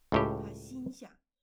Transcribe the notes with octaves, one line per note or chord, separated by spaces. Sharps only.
C#2 A2 G4